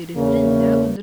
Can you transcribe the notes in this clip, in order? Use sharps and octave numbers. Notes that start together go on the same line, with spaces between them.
E2 C#3 A#3